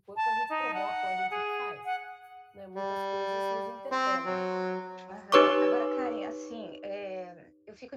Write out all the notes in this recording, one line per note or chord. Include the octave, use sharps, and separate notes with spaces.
A5
D#4
F#5
G#4
F#5
G3
C4
F#3
D#4 G4 B4 C#5 C#6 D6